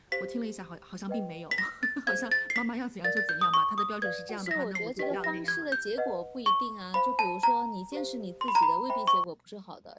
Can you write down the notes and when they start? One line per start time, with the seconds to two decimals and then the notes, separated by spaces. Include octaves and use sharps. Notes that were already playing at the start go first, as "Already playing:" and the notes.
0.12 G4 C5 F5 B6
1.09 B4 D#5 G5
1.51 B6
1.58 A#6
1.83 A6
2.07 G#4 C5 F5 G#6
2.31 A6
2.50 C7
2.56 B6
3.04 A#4 D5 F5 A6
3.17 A6
3.29 G6
3.41 D#6
3.54 C#6
3.78 D#6
4.02 B4 D5 F5 G#6
4.46 B6
4.51 A#6
4.75 C7
4.99 G4 B4 D#5 G5 B6
5.24 A#6
5.48 G#6
5.72 G6
5.98 B4 D#5 F#5
6.46 C#6
6.94 C5 F5 B5
7.19 A5
7.43 A#5
7.92 G4 C5 F5
8.41 C6
8.48 B5
8.55 A#5
8.63 B5
8.89 C5 E5 G5 B5
9.08 C#6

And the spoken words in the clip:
我听了一下，好好像并没有，好像妈妈要怎样就怎样吧。他的标准是这样的话，那我觉得这个方式的结果不一定啊。就比如说你坚持你自己的，未必结果不是好的。